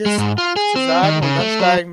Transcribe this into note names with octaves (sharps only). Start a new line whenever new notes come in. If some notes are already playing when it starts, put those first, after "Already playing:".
G#3
G#2
F4
G#4
C4
D#3
C#3
A3
F#3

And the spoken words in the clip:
ist zu sagen, und dann steigen